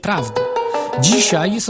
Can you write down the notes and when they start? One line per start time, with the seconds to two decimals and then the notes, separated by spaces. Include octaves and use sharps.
0.18 B4
0.36 B4
0.56 A#4
0.74 D4
0.93 B3
1.12 G#3
1.30 G#3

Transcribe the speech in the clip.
prawdy. Dzisiaj jest